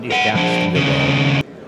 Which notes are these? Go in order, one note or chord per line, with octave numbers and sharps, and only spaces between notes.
A#4 F#5
F3 D4
D#2 C#3